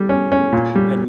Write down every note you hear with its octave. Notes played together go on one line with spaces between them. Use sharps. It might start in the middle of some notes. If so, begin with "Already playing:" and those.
Already playing: G3
C#4
C#4
A#2
G3